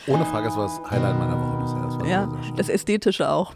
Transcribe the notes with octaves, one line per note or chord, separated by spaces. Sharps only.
E3 D#4
B2 D#3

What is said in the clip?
ohne Frage, es war das Highlight meiner Woche bisher. War Ja, sehr, sehr das Ästhetische auch.